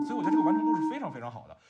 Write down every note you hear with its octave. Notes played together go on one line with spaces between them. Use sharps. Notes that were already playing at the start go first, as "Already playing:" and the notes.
Already playing: D4
D#4